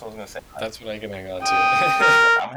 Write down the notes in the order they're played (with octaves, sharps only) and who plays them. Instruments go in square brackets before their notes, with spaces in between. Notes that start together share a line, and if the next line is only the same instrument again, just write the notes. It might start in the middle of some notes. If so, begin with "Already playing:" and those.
[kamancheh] G5 D#6
[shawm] A#4